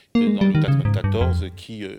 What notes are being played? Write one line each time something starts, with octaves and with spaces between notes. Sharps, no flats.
A#3
G#3
G3
D#3
C#3
G#2
G2
F2